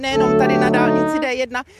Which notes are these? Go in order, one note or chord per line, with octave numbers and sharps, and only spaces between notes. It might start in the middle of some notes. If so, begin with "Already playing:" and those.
D3 F#3 A3 A4
G4
D#4